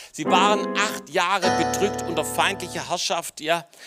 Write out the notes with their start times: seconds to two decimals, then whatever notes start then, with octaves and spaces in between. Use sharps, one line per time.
0.25 G3 B3 C4 E4 G#4
1.42 D2 A2 A3 B3 B4 D#5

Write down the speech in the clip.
Sie waren acht Jahre bedrückt unter feindlicher Herrschaft, ja.